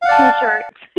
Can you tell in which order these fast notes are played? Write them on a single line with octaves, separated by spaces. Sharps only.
F5 F#5 D5 A5